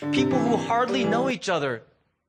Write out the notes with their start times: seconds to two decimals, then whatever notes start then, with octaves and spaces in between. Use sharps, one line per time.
0.02 D3
0.16 C3
0.31 E3
0.46 A#3
0.89 G3
1.04 E3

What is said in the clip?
People who hardly know each other,